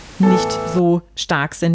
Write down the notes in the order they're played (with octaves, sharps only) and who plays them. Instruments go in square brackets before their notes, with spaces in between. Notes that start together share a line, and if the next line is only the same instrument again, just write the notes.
[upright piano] A2 E3 B3 A4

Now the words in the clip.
nicht so stark sind.